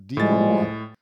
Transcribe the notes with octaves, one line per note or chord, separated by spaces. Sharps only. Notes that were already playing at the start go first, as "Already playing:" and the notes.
A2 F3 G3 G#3 A6